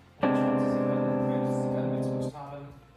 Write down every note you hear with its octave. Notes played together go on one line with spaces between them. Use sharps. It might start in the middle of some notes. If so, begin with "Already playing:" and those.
C3 G#3 B3 C4 D4